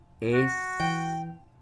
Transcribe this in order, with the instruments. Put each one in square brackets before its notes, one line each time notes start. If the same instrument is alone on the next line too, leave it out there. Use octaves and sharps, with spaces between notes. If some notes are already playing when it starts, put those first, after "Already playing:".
[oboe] F#4
[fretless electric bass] E3 [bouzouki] G5